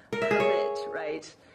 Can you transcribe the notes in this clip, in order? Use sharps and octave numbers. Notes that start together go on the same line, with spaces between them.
A#4
E5
G#4
C#5